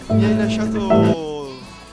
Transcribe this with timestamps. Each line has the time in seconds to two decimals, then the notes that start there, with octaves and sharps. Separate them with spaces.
0.10 A2 G3 E5
0.90 A2 E3 G3 E5